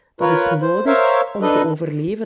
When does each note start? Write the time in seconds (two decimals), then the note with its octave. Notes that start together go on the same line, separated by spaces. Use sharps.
0.21 F4 A#4 B4 C#5
0.62 C5
0.87 A#4 C5 C#5 E5 F5
1.42 D4 D#4 A4 B4 D#5